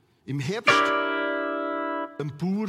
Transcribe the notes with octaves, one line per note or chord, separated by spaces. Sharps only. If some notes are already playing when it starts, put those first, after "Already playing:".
D4 E4 G4 A#4 C#5 D5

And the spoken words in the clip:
im Herbst einem Bauer